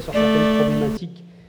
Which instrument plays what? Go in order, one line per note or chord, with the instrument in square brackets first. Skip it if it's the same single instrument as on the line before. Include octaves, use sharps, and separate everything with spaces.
[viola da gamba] A3 [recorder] D5